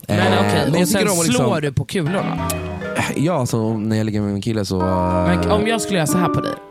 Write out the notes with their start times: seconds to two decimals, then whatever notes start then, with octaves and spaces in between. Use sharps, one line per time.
0.22 A3 C#4 F#4 G#4 A#4 B4
0.58 D4
2.06 A#2 D3 D#3
2.18 E3 G#3 C4 D4 G4 B4 F#5
2.38 F2 A3 G4 E5 A#5 D6
2.50 B3 F#4 D#5 G#5
2.67 G3
2.81 G#4 A#4 B4 D#5
4.80 D#4
5.11 D#5
5.41 G#4 F5
6.08 D4 F4 F#4 D5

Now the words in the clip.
Ja. Men Eh, okej, och jag sen tycker om att liksom- slår du på kulorna? Ja, alltså när jag ligger med min kille så... Men eh, om jag skulle göra så här på dig?